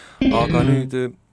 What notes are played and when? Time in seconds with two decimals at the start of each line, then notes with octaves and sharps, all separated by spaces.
0.21 C4
0.31 G#3
0.40 D3
0.50 E3
0.59 C3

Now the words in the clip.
aga nüüd